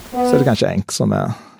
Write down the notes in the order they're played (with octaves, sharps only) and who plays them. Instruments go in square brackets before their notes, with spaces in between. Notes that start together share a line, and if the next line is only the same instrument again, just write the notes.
[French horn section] B3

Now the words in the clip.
så er det kanskje ENK som er,